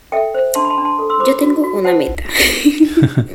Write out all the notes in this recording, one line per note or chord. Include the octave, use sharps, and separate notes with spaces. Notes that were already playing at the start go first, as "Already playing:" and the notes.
A4 E5 G5
C5
D4 A5 C6
B5
A5 C6
D4
A5 C6
A4
C6 E6
C5 B5 D6
F#4
F#4
C5 F#5 A5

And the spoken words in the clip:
Yo tengo una meta.